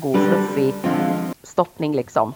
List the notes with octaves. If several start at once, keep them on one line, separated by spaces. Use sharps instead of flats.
D3 G3 D4 G4 B4
D3 F3 G#3 C4 F4